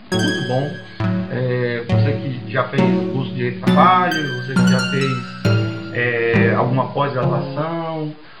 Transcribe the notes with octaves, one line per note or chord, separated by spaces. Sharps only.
A2 F#3 G#6
G6
G#6
A2 F#3
A2 F#3
A2 F#3
B2 F#3 A6
G6
B2 F#3 F6
F#6
F6
E6
A2 E3 G3 F6
A2 E3 G3
C#3 F3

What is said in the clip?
Muito bom. É, você que já fez o curso de trabalho, você que já fez é, alguma pós-graduação,